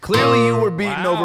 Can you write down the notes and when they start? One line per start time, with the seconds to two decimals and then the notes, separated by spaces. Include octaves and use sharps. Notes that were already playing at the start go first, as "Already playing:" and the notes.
0.14 A#2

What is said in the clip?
Clearly, you were beaten Wow.